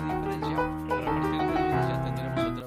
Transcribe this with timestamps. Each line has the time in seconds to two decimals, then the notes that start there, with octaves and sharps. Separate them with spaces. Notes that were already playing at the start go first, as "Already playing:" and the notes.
Already playing: D#2 D#3
0.09 F#4
0.26 G4
0.42 D#2 D#3 A4
0.58 B4
0.91 B4
1.07 D#2 D#3 A4
1.23 G4
1.39 F#4
1.48 E4
1.56 F#4
1.72 C2 C3 E3
2.37 B2 E4